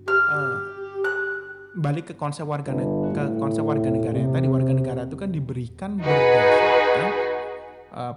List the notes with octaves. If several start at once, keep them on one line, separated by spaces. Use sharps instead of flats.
G4 F6
F#6
G1
A2
C3
D#4 F#4 G#4 B4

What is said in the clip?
uh, balik ke konsep warga ke konsep warga negara yang tadi. Warga negara itu kan diberikan berdasarkan uh,